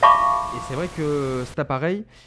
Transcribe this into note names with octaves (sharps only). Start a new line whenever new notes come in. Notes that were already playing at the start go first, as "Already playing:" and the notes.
E5 F5 A5 B5 C#6 D6